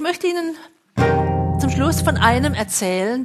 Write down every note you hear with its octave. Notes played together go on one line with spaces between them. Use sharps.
B1 F2 C3 D#3 A#4 G5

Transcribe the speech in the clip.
möchte Ihnen zum Schluss von einem erzählen,